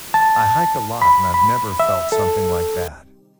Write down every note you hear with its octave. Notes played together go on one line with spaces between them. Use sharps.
A5
B5
B5
E5
A4